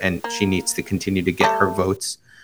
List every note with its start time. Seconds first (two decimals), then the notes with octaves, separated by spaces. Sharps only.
0.24 A#3
1.41 G3 A3